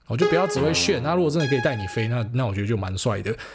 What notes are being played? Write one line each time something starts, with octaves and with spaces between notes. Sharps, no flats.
G#4
F2
G#5